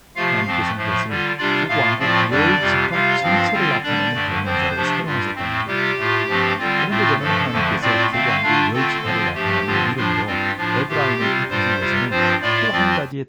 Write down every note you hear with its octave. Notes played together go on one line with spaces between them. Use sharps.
C3 F3 A3 F4 F5
F2 F3 A3 C4
A2 F3 A3
D3 G3 F4
C3 G3 D4 F4 D5
A2 A3 F4 F5
A2 F3 A3 C4 F4 D5
F2 D3 G3 D4 D5
F2 C3 G3 F4
C3 G3 F4 F5
G2 F3 C4 F4
D3 G3 C4 F4
D3 G3 D4 D5
G2 D3 A3
F2 D3 F3 C4 C5
C3 F3 A3 D4
G2 G3 F4
A2 A3 C4
C3 G3 F4 G4
A2 A3 F4
G2 F3 A3 C4
D3 G3 C4 F4
A2 A3 C4 F4
G2 F3 A3 A4
F2 D3 F3 A3
A2 A3 C4 F4 D5
D3 A3 C4 F5
D3 A3 D4 F4
D3 A3 C4 F4 A4
D3 F3 C4 F4
G2 F3 A3 G4
G2 D3 F3 C4 F4
A2 F3 D4 F4
G2 G3 C4 F4
A2 F3 D4 F4
A2 A3 F4 G4
C3 G3 C4 F4
G2 G3 F4 C5
C3 G3 F4
G2 F3 C4 F4 C5
A2 A3 F4 D5
F2 F3 C4 F4